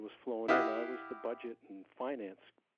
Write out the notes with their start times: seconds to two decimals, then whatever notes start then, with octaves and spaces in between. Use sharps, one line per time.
0.48 E4 G4 D#5 F5 F#5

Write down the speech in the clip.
was flowing in, I was the budget and finance